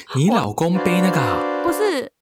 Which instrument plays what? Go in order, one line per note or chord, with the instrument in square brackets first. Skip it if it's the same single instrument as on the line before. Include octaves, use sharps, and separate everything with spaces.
[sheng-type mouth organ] D4 F#4 B4 C5 D5 F5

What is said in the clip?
你老公背那个不是。